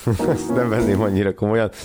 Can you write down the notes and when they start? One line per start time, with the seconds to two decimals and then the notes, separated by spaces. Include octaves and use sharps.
0.19 F#2 E3 A#3 D#4 F#4
0.48 A#2 A#3 C#4 E4
0.78 A#2 A#3 C#4 E4